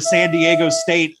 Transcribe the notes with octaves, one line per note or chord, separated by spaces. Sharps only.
E5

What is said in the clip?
San Diego State.